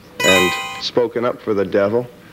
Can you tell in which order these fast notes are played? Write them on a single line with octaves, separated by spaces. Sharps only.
B4 B5 D#6 G5 C6